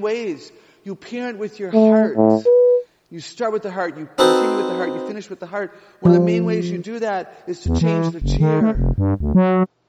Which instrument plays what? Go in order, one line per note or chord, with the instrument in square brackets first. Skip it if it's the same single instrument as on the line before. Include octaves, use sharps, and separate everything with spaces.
[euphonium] A3
A2
B4
[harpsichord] C4 D#4 F#4 A4 B4 C5
[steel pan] F3
[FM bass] E2
E3
F#1
D#3
A3
F1
G2
D2
F#3